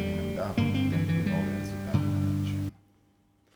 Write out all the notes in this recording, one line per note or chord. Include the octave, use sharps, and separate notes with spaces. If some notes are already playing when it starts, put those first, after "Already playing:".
Already playing: F2 D3 G3
G2 D3 A#3
C4
E3
E3
G3
G2 D3